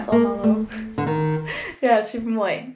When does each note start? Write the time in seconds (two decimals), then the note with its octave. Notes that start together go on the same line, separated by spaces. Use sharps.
0.12 A#3
0.44 A3
0.98 D3
1.07 D#3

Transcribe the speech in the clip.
het allemaal wel. ja, super mooi.